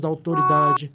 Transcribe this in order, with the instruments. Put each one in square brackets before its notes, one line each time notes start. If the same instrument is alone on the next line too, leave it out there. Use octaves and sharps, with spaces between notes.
[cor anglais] F#4